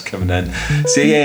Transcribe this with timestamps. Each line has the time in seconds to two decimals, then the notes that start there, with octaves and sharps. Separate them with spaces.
0.21 F#2
0.43 B1
0.56 A1
0.70 D3
0.85 B4
1.03 A3